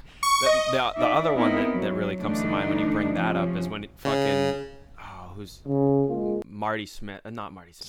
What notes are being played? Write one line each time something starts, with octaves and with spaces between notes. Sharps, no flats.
C#6
D#5
D#4 D5 E5
B3 C4 D#4 E4 A#4
F#3
D3 E3 A3 D4 D#4
C3 F3 C#4
C#3
C#3
G#3 A#3 F4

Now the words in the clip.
that the the other one that that really comes to mind when you bring that up is when it fucking oh who's M- Marty Smith, uh, not Marty Smith.